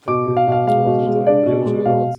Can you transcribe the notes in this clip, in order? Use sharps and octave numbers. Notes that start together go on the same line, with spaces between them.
B2 D6
B2
F5
B2 F5
G#3 F5
B2
G#3
D4 D5
B2
G#3
B2 F5